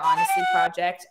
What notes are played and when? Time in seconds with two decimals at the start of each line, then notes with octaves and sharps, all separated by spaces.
0.04 B5
0.16 A5
0.28 G5
0.40 F#5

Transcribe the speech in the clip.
Honestly Project.